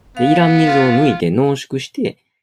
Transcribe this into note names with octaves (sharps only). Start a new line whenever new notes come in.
B3 F5
F4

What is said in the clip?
で、いらん水を抜いて濃縮して、